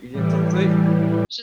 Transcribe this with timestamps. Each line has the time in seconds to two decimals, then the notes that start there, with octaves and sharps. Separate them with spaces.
0.12 A2 E3 G3